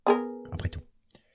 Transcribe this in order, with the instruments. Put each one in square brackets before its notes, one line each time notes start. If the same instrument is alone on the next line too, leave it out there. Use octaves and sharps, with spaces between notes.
[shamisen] B3 G#4 A#4